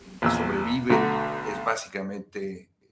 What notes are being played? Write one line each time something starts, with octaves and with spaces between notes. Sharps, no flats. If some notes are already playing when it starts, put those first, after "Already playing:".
A#1 E2 E6
B1 D3 A3 F#4 A#5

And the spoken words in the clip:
sobrevive es básicamente